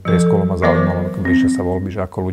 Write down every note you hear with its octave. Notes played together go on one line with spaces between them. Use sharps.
F3 A4
E3 F#3 B3 A#4 C5 D6
C4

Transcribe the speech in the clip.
prieskolom a zaujímalo, ako blížia sa voľby, že ako